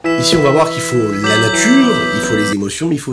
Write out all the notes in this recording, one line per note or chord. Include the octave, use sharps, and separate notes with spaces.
E3 E6 B6 E7
F#3 D6 G6 B6 F#7
E3
B3